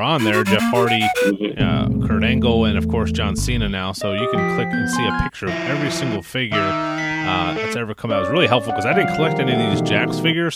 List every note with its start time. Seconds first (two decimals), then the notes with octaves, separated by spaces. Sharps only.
0.20 E4
0.33 F#4
0.45 G3
0.59 A#3
0.74 G4
0.87 F#5
1.00 F#5
1.15 B4
1.60 B1 A2 C3 G#3
2.07 E2 A3
3.38 G1
4.01 D#5
4.18 G4 D#6
4.35 F3 G5 B6
4.73 B3 G6
4.93 B3 G#5 C6
5.10 F6 G#6
5.47 F3 E4 A#6
6.52 D#3 E5 D6 E6
6.98 A#5 B6
7.56 A3 A4 C#7
8.09 C#4 C#5 D5
8.69 F#5
8.92 E3 F3 G3 F5
9.20 D#3 G4 A#4
9.48 A3 F#4 G4 A4 E5 F#5
9.72 B2 E3 D#4 G4